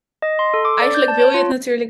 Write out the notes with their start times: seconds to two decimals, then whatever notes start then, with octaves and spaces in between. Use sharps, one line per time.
0.22 D#5
0.39 C6
0.54 A4
0.65 D6
0.81 D5
0.95 G6
1.08 A5
1.19 C#5
1.34 F4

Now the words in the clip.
eigenlijk wil je het natuurlijk